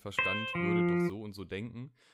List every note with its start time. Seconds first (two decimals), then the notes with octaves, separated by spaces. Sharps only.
0.19 C5
0.55 F3